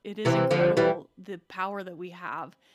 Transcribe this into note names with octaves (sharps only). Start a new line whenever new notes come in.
C3 E3
D3 F3
E3 G3